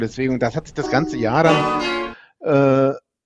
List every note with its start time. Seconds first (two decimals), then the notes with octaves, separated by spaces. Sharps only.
0.83 D#4 F#4 G4
1.45 D3 F#3 A#3 B3 D4 A4
1.79 C#4 F4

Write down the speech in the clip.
Deswegen, das hat sich das ganze Jahr dann äh,